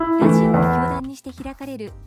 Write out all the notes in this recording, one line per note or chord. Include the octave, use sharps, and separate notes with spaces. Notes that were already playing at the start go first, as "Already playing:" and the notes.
Already playing: E4
E3 A3
E2